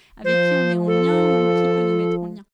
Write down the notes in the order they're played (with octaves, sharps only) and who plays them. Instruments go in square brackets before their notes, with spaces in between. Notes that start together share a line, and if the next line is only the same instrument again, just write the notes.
[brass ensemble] F3 [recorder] C5
[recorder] A4